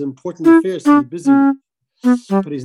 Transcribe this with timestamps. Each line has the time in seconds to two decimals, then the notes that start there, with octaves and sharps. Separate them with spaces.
0.45 E4
0.86 D4
1.25 C#4
2.04 B3
2.30 G3